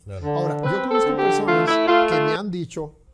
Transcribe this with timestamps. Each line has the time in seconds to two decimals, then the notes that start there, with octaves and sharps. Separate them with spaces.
0.22 D3
0.63 C4 B4
0.91 A4
1.06 D3
1.18 G4
1.47 A3 F4
1.67 E4
1.87 A3 F4
2.09 F4